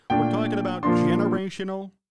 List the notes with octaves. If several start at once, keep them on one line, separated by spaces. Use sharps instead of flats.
A#2 A3 D4 G5
A#2 F3 A#3 D4 C6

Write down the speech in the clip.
We're talking about generational